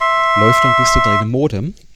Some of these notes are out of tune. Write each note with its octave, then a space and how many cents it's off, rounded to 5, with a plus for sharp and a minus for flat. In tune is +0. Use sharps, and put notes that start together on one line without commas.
E5 +0 C6 +15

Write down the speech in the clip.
läuft dann bis zu deinem Modem